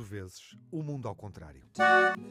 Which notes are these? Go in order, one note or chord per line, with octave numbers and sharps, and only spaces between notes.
F#4 D5 F#5